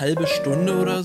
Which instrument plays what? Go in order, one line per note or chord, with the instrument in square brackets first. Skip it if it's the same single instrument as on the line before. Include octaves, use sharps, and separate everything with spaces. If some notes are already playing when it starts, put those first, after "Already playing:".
[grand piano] C5
C#5
[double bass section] D#3 F#3 A#3 C#4 [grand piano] D5
[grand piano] C#5
A#4